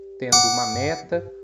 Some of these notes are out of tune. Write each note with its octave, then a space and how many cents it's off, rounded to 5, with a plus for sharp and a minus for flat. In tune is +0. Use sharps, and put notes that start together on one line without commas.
F#5 +0 D6 +0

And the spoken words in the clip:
tendo uma meta,